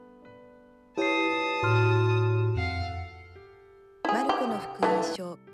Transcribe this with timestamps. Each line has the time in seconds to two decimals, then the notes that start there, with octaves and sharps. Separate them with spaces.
0.98 E4 G4 B4 C#5 A5 D#6 C7
1.63 A2 F#4 C6 F6
2.55 F2 F5 F#5
4.05 E4 G#4
4.29 G4
4.83 E3 A3